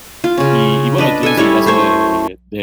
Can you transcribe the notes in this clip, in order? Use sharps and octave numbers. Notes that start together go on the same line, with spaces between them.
F4
C#3 C#4
D4 B4 D#5 A5
A4 G#5
G3 C#4 E4 C#5
A3 C5 C#5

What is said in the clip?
y, bueno, tuvimos el caso de,